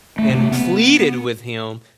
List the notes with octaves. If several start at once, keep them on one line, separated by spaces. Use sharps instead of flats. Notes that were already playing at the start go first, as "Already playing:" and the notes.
A3
C3
A3
B3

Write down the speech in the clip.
and pleaded with him